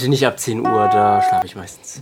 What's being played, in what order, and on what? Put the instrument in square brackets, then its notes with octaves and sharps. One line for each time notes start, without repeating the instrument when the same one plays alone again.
[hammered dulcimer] F#4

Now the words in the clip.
Bitte nicht ab 10 Uhr, da schlafe ich meistens.